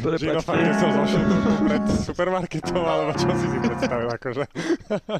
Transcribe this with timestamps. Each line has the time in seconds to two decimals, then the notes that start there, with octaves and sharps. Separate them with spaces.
0.54 F#3 G#3 A3 C#4 F#4
2.63 C2 F2 F#5
2.87 C#5 D#5 F5 A#5 D6 D#6
3.14 D#2 G#2 C#3 F3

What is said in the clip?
Gino Fankesel so šiltovkou pred supermarketom, alebo čo si si predstavil, akože?